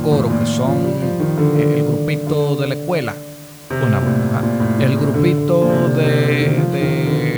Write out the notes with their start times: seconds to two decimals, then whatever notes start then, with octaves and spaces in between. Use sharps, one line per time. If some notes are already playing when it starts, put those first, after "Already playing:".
Already playing: A#2 D#3 F3
0.12 A2
0.30 A#2
0.66 F3
0.84 G3
1.02 F3
1.20 D#3
1.38 D3
1.55 D3
2.27 D3
3.70 C3
4.02 A#2
4.06 A2
4.43 A#2
4.60 A2
4.78 A#2
4.96 C3
5.14 D3
5.38 D3
5.62 A#2
5.69 C3
5.77 A#2
5.86 C3
6.04 C3
6.22 D3
6.39 D#3
6.58 F3
6.81 D#3
7.05 D3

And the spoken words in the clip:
coro, que son eh, el grupito de la escuela, una burbuja. El grupito de